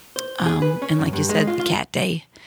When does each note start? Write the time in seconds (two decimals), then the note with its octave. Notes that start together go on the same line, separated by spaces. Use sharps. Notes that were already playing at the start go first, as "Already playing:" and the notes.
0.16 C5
0.46 G#4
0.62 B4
0.82 C#4
0.99 F#2
1.13 G2
1.29 G#3
1.47 F4
1.60 F4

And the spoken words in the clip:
um, and like you said, Cat Day.